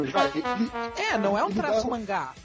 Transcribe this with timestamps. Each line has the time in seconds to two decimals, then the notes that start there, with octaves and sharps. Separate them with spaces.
0.16 C#4
0.44 B3
0.73 A#3
1.15 A3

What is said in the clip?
vai. Ele, É, não é um traço dava- mangá.